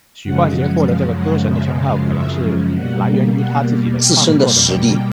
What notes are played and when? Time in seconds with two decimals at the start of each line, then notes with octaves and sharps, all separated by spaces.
0.24 F#2 C#3 F3 G#3 F#5
0.55 F#5
0.87 F5
1.18 F#5
1.50 E5
1.80 F5
2.12 E5
2.74 B2 G3 A#3 F#5
3.36 F#5
3.99 G5
4.61 G5